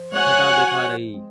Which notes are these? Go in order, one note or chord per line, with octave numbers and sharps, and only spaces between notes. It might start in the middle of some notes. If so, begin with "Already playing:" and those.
F#4 C#5 F#5 G#5